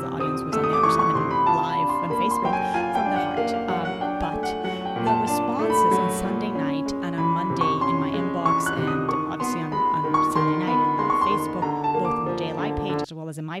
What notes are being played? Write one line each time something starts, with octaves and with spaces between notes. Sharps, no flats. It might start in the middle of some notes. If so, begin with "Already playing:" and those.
Already playing: C3 E3 E6
C4 D#6
A3 E6
D#6
D6
E3 C#6
C#6
C3 C6
B5
F4 A5
B5
D4
C6
A#3 B5
C6
F#3 G5
G#5
F4 G#5
G5
D4
F#5
A#3 F5
F5
F#3 F#5
F#5
D4 G5
G#5
A3
F#5
F#3 F#5
G5
A#2
A5
D4 A5
A3
B5
F#3
A#2
C#4
G#3
E3 B5
C3
C#6
C#4 C6
G#3
E3 C#6
F#6
C3
D#6
D#3 C#6
B3 C6
G#3 B5
D#3
C#6
D#3 C6
B3 B5
G#3 C6
C#6
C6
D#3
D3 A#5
A5
A#3
D6
F3
D3
D3